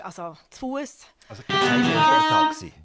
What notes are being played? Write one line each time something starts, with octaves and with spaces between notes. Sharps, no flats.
G4
B3
B3
E3
D#4